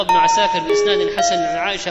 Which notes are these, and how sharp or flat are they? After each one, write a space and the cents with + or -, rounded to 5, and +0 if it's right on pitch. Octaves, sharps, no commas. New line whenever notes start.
A#5 -35
G#4 -10
F5 -20